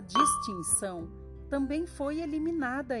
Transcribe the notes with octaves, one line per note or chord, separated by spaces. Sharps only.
C#6 D6